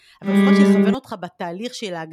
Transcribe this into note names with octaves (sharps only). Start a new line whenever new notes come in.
G3 G#3